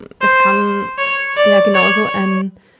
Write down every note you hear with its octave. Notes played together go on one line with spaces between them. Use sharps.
C5
C#5
D5
C#5